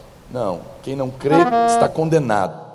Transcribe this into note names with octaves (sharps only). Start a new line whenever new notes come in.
C#4
F4
B3
A#3